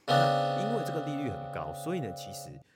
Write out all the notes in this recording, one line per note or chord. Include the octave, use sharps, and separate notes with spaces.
C#3 B3 C4 D4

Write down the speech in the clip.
那因为这个利率很高，所以呢，其实